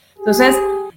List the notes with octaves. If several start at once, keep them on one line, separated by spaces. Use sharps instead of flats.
G4 G#4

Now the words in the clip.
Entonces,